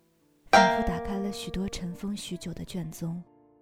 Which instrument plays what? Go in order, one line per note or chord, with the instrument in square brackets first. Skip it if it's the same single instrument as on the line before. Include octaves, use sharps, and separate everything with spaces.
[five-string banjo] A#3 E5 F5 G5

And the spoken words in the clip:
仿佛打开了许多尘封许久的卷宗，